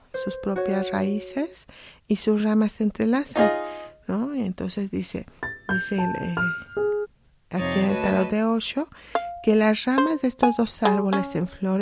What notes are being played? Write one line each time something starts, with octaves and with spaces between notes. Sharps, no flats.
C5
F#4 C#5
D#4 F4 G#4 D#5
A6
G6
A5
F6
G#4
F2 C3 F3 D#4 C#5 A6
D2 F#4 B4 C#5 D#5 A5
F5
C5
G#5
G#3
C#4